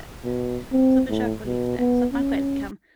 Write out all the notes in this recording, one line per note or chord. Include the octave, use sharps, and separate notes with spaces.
B2
C4
A2
B2
B3
C#4